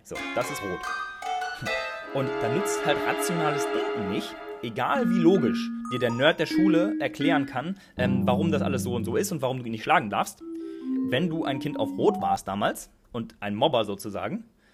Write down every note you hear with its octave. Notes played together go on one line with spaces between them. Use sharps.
C#4 D#4 F4
F#4 C5
D#6 F6 G6
A4 F#5
F#6
C5 D#5 E5 A5
D4 E4 G#4 F5
A#3
A#3
D#6
A#5
D#4
C#4
G2 F3 G3
E4
G4
C4
A#4
E4
D4
A#5
C#4
G3
F#5
G5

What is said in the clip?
So, das ist Rot. Und da nützt halt rationales Denken nicht, egal wie logisch dir der Nerd der Schule erklären kann, ähm, warum das alles so und so ist und warum du ihn nicht schlagen darfst. Wenn du ein Kind auf Rot warst damals und ein Mobber sozusagen,